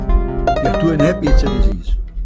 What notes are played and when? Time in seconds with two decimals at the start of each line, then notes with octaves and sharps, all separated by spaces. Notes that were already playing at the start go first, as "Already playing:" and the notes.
Already playing: C3 G3 G#3
0.09 F4
0.28 C3
0.47 A#1 F5
0.56 D#5
0.65 F5
0.68 G3
0.74 D#5
0.87 A#1
1.00 D#5
1.07 A#1
1.26 D#2 C5
1.46 G3 G#4